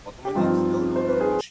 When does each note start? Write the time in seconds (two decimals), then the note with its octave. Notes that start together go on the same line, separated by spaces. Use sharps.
0.25 G4
0.35 G2 F3 C4 D#4 F4
0.96 C5
1.08 B4
1.21 G#4